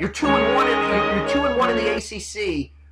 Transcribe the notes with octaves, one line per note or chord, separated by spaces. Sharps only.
D#3 G#3 C#4 C#5
D#5
D#5
C#5
F3 A#3 C#4 C#5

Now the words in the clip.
You're two and one in you're, you're two and one in the ACC,